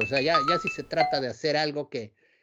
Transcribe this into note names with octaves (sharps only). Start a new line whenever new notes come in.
E7
D#7
D#6
E6
E7
F#5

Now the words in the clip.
O sea, ya, ya si se trata de hacer algo que,